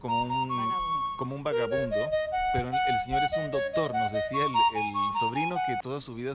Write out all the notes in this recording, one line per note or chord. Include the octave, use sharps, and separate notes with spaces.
A#5
A#5
C#6
A#4
C#5
D#5
D#5
F#5
F#5
F#5
D#5
C#5
D#5
F#5
D#5
C#6
A#5
G#5
C#6
A#5
G#5
F#5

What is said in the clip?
Como un vagabundo. Como un vagabundo. Pero el señor es un doctor, nos decía el, el, sobrino que toda su vida